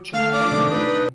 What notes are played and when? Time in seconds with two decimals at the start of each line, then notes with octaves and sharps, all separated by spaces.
0.14 A3 F5 F6
0.33 D4 D6
0.51 C3 D#3 A3
0.71 D#4 B4